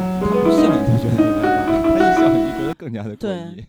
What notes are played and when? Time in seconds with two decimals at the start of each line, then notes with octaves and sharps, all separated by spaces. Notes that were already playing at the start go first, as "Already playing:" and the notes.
Already playing: F#3
0.21 G#3
0.33 B3
0.45 E4
0.58 D#4
0.70 C#4
1.18 D#4
1.43 F#4
1.67 E4
1.84 E4
2.00 F#4
2.17 E4